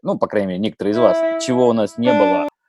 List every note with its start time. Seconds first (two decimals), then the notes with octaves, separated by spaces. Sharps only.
0.93 E4
2.06 D4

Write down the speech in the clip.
ну, по крайней мере, некоторые из вас, чего у нас не было